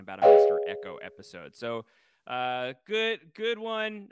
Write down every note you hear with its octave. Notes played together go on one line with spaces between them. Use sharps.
G#4 B4 C#5 D#5 F5 G5